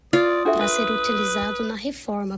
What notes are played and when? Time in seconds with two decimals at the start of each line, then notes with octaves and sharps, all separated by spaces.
0.13 F4 D5 D#6
0.45 D4 F#4 A4 E5
0.60 A#4 B4